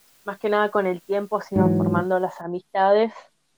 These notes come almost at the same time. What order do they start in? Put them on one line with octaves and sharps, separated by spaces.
G#2 G3 E3 F#3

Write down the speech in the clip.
más que nada con el tiempo se iban formando las amistades